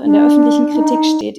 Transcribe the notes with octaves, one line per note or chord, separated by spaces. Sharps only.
D4
D#4